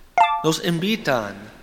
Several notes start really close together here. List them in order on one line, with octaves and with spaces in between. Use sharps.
F5 A5 D6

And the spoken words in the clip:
Nos invitan